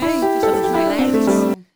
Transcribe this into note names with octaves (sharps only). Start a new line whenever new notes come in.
E4
G4
A4
A4
G4
E4
D4
C4
A3
G3